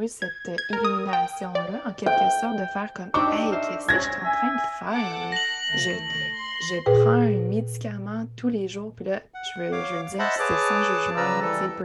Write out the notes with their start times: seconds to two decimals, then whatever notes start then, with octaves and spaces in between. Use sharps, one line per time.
0.22 G#6
0.58 G#6
0.73 A#4
0.84 D#6
1.13 G5
1.55 D5
2.06 G5
3.14 C4 D4 D#4 G4 G5 C#6 D6
3.52 A#4 C5 E5
3.89 C4 C#4 G#6 A#6
4.25 E5 G#5
4.91 A4 F#5 D6
5.32 F#6 A#6 F#7
5.69 A3
6.35 C6
6.86 A#2 G#4 B4 G5
9.34 F#5
9.72 C#5 F5 D6
10.19 C5 D#5 E5 F#5 A5 B5
10.39 G#4 B4 C#5 A5 D6
11.17 C#3 F3 B4 D5 A#5 E6
11.42 E3 G3 A4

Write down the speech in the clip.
eu cette illumination-là, en quelque sorte, de faire comme Hey, qu'est-ce que je suis en train de faire? Là? Je, mmh je prends un médicament tous les jours, puis là, je veux, je veux dire, c'est sans jugement, peu